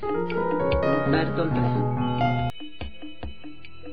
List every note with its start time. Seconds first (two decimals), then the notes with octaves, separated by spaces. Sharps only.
0.03 G#4
0.14 F3 A#4
0.32 A#4
0.37 G#3 B4
0.60 C#3 C#5
0.83 C#3 D#5
1.06 C#3
1.29 G#3
1.51 B2
1.75 G#3
1.97 B2
2.20 B2 F5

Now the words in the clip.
Bertolt Brecht